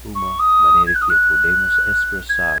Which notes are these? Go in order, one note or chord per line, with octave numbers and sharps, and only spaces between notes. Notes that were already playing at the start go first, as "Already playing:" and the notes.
C#6
D#6
G#6
F#6
D#6
F#6
G#6